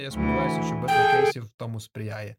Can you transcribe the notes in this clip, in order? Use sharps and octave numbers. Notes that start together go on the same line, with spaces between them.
D2 E3
G#4 A4 G5